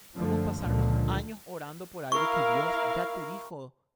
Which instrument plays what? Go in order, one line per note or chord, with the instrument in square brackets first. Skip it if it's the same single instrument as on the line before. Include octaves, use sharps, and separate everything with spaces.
[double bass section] F#2 D3 F3 A3
C#2 A#2 D3 F3
[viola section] E4 A#4 F5 [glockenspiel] C#6